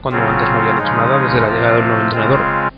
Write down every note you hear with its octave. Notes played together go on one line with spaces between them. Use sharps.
C#3 F#3 C4 F4
C#3 F3 G#3 D#4
C3 F3 C4 F4
C#3 G#3 C4 F4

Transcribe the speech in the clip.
cuando antes no habían hecho nada desde la llegada de un nuevo entrenador.